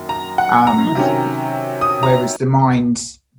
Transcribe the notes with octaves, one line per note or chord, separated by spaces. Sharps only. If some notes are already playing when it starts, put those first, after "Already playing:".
Already playing: F#2 D#3 F#3 A#3
A#5
F#5
A#5
C3 D#3 F#3 C#4
D#6
A#5